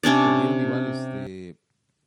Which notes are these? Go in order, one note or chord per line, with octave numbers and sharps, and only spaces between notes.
C3 C#4 D4 D5